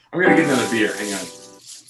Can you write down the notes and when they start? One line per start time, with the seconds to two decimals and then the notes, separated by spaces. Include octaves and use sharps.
0.25 F#3 B3 D4 G4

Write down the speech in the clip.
I'm going to get another beer. Hang on.